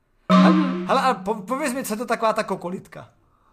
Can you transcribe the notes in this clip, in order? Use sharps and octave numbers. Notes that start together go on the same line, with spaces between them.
F#3 C6 D6